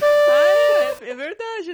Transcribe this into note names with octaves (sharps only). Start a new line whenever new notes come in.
D5